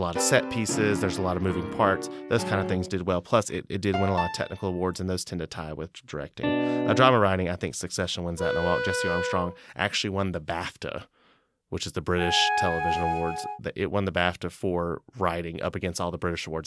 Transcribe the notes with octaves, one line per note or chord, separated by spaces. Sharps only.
C4 G4 B4 D5 A5 E6
A#2 C#3 F3 C#4 D#4
F2 G#2 A#4
D4 F#4
G#2 F#3 G#4 A5
F5
A5
B2 D4
B4
G#4 F#5 G#5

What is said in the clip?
lot of set pieces. There's a lot of moving parts. Those kind of things did well. Plus, it, it did win a lot of technical awards, and those tend to tie with directing. Uh, drama writing, I think Succession wins that in a while. Jesse Armstrong actually won the BAFTA which is the British Television Awards. that It won the BAFTA for writing up against all the British awards.